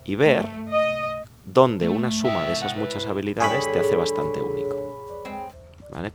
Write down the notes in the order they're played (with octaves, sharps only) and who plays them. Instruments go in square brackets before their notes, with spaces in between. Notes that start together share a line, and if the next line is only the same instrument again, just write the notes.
[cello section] A3
D#5
[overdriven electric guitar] A3
[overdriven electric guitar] E4 G5 [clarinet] E5
[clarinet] F#5
B4
[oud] D#2 D3 G3 [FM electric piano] G#4 C#5 B5
[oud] G#3 C4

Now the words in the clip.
y ver dónde una suma de esas muchas habilidades te hace bastante único. ¿Vale?